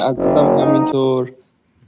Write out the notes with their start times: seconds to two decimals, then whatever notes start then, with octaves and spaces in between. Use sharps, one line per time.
0.16 F#1
0.56 D#4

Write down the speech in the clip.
عزیزم همینطور.